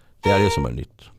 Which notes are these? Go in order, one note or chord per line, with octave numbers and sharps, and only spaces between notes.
A#4